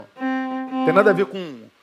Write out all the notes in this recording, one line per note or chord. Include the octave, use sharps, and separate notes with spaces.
C4
C4